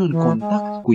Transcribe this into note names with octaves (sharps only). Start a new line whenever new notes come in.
E3
G#3